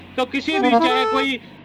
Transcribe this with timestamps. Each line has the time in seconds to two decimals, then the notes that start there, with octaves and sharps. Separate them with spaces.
0.52 G4
0.62 B3
0.71 A#3
0.80 E4
0.89 A4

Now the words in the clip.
تو کسی بھی، چاہے کوئی